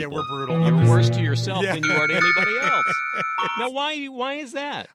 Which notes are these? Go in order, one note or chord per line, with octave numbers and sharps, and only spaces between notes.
D#6
E3
A#2
F6 F#6 C#7 D7
D#6 F#6 A6 C#7 D7
E6 D7
A#5 C#6 D7 G7